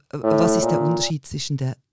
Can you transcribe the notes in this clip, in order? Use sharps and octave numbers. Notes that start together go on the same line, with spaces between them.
A2
A#2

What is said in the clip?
was ist der Unterschied zwischen der